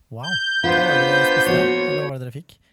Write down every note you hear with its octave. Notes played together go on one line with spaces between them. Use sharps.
G6
B3 D4 F4 C5
A#3 B3 F#4 C#5